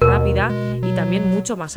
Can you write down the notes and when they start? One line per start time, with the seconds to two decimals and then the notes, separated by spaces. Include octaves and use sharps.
0.02 D#2 B2 A#4
0.49 G#3
0.83 F#3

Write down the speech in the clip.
rápida y también mucho más